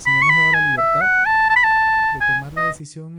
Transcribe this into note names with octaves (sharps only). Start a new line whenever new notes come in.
B5
C#6
B5
G#5
E5
F#5
A5
A5
B5
A5
G#5
D#5